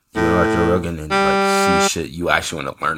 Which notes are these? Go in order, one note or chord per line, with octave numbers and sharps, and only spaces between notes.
A2
G3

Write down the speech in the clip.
You want to watch Joe Rogan and like see shit you actually want to learn